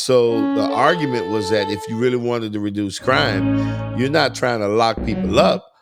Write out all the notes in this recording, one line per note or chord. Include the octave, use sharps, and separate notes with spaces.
C#4
A4
A1 C#4 D#4
B1
F#3
F2
F#3